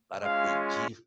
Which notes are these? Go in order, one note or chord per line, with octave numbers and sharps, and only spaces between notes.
G#3 C#4 F4 F5